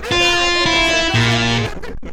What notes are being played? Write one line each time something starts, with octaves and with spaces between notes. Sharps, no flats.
F4
E4
A#2